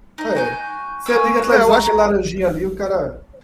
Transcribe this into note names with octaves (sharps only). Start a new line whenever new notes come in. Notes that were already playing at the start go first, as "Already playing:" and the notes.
D#4 D#5
F#4 G#5 G6
C#4 F5 G#5 E6
F#4
A#5